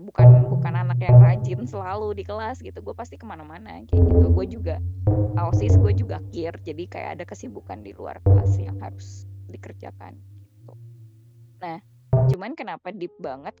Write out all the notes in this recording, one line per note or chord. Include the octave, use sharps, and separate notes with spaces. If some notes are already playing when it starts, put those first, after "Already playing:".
B2
C3
E3
A#2
B2
A#2
B2
C3
G#2
G2
F2
F2
E2
F2
E2
F2
F#2
G#2
A#2
G#2
F#2
G2
F#2
E2
F#2
F2
G2
G#2
A#2
A2
A#2
A2
A#2
B2
C3